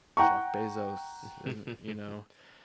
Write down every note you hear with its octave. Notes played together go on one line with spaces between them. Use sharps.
F#5 G5 A#5 C#6